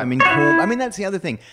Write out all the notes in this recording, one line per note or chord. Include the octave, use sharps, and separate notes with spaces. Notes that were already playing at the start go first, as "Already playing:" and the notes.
C#5
F#4
E4